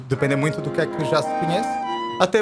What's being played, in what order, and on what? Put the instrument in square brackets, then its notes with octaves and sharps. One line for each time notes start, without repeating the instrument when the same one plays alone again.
[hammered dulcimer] G#2 C#4
[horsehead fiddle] C4 F4
[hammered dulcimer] A#2 D#3 E4
[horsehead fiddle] C4 D#4 [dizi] G5
[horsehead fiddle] F4 B5